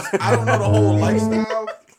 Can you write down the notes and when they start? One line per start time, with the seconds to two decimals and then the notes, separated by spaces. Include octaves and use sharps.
0.20 A2
0.61 G#2
1.07 A3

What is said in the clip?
signal. I don't know the whole lifestyle.